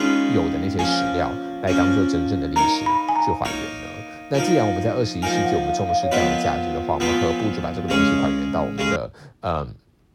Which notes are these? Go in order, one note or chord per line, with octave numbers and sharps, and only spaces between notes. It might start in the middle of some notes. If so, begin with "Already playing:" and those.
Already playing: D#3 G#3 C#4 F4 B4
F3 A#3 C#4 G#5
F3 A#3 C#4
A#3 D#4 A#4 C#5 A#5
B5
G#5
A#5
A#3 D#4 A#4 C#5
F3 A#3 D#4 A#4
F3 A#3 D#4 A#4 G#5
F#5
F5
F5
C#5
A#2 F3 B3 F4 B4 D#5
A#2 F3 B3 F4 B4
C#3 G#3 C#4 G#4 C#5
C#3 G#3 C#4 G#4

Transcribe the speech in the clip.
有的那些史料来当做真正的历史去还原呢？那既然我们在二十一世纪我们重视这样的价值的话，我们何不就把这个东西还原到我们的嗯